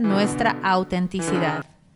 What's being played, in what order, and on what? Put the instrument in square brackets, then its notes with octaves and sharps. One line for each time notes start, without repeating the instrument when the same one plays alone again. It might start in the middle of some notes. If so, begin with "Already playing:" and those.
[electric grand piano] E3
B2 D3
E3
D3
C#3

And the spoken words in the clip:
nuestra autenticidad.